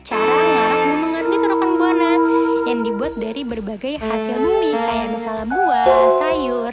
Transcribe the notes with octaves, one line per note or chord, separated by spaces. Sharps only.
F2 D#4 A4
E4 A#4
A3
A4
A#3
F#5 G#5 F#6
F#4 C5 E5 C6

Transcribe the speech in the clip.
cara ngarak gunungan gitu rekan Buana yang dibuat dari berbagai hasil bumi kayak misalnya buah, sayur